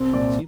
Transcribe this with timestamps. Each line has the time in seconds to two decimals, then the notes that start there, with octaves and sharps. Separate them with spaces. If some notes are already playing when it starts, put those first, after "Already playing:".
Already playing: C2 C4
0.13 A#2 D5